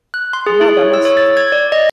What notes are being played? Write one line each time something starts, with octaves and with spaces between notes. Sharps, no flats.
F#6
C6
G#4
E4
C#5
E6
C#5
A6
G#6
D5
D#5